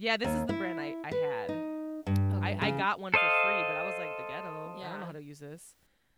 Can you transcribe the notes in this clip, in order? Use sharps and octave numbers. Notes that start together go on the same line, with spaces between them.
D#2
E4
B4
D#4
G2
C#3
A4 C5 D#5 F5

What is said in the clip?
Yeah, this is the brand I I had. Okay. I I got one for free, but I was like the ghetto. Yeah. I don't know how to use this.